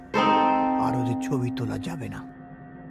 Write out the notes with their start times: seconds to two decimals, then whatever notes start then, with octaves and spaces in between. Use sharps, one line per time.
0.14 C4 D#4 A4 C5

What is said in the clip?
আর ওদের ছবি তোলা যাবে না।